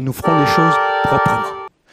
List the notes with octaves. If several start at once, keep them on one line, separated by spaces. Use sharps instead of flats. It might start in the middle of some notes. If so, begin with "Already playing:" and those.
G4 A4 A#4 D5